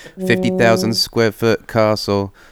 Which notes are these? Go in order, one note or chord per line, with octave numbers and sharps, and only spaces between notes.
F#3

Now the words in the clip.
50,000 square foot castle.